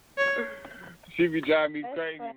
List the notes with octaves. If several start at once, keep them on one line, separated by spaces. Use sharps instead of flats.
C#5